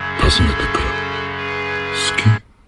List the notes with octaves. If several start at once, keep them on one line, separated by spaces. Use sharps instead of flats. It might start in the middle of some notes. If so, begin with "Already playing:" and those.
Already playing: F#2 C#3 F#3
F#4 A4
G#4 B4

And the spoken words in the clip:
尋ねてくる。好き？